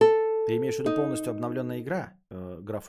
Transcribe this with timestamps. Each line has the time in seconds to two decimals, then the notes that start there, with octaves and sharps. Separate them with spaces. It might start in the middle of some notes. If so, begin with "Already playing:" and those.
0.01 A4
0.86 D#4